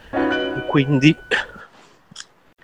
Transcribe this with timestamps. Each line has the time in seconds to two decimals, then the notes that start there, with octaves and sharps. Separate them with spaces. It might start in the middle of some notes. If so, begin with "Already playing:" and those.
0.13 C#4 D#4 F4 F#4 B4
0.31 F#6 D7 F#7